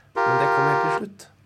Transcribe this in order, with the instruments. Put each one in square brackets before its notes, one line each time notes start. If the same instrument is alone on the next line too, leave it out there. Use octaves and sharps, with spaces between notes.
[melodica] F4 G4 A#4